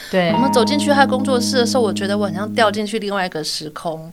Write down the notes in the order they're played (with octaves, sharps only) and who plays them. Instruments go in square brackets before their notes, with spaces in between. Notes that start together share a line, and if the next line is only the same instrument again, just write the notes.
[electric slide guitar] G#2 A#5